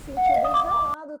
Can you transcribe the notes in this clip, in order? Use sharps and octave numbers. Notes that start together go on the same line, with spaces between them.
F#5
F5
D#5
D#6
D6